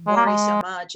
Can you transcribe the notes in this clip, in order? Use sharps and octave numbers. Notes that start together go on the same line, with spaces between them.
G#3
A#3
G#3